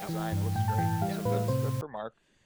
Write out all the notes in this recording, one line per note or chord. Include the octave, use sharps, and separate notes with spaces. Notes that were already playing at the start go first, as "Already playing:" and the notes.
Already playing: G5
E3
G2
A2 G5
A5
E3 G5
G3 F5
A2 B4
C3 C5